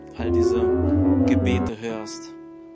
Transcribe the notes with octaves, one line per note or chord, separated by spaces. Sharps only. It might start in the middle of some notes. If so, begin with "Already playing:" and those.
E2
F2 F4
E2
F#4
E2
F#4
F2
F#2 D4
G2 C#4
C4
F#2 B3
E2 G3